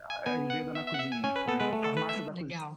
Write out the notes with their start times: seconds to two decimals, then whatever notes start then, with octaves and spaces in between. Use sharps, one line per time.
0.10 G#5
0.26 B3 G#5
0.50 F#5
0.75 E5
0.87 E5
0.94 F#5
0.99 E5
1.12 G#5
1.23 C#4 G#5
1.36 B4
1.48 B3 A4
1.60 G#3 B4
1.73 A3
1.84 A4
1.97 B4
2.09 E5